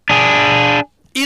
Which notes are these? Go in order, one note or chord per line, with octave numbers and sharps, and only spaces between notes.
D4 G#4